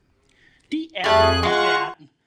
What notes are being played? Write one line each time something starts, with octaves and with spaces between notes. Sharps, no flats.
F2 G3 A3 G#4 F#6
G#3 F4 F#5 C#6